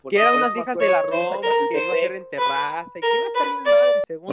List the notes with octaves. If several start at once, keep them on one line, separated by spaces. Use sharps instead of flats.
D#5
C#5
C5
A#4
C5
B4
A#4
B4
D5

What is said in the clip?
porque que eran unas eso viejas de la Roma, que iba a ser en terraza y que iba a estar bien madre, según.